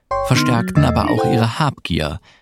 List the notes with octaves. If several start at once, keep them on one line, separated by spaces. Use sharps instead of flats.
G1 C#5 G5 C6 C#6
D3 B3 D#4 C6 F6
F#3
E2 A3 D#5 E6 A6
D4 D#4 A#6
E4 A4 C5 F#5 G5